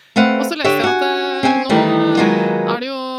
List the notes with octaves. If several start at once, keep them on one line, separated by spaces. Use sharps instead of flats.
A3 C4 B4 F5 F#5
D3 D4 G4 C#5 E5
F#4 G#5
C4 C#4 C5 G5 G#5
D#3 E3 G3 A3
D#3 F#3 G#3 A#3 B3 F4